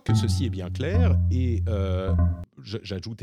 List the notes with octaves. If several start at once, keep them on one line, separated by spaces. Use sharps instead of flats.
A2
G2
F#2
F2
F2
F2